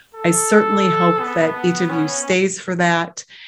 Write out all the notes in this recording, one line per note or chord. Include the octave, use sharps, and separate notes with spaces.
A4
B3
C#4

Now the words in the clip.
I certainly hope that each of you stays for that.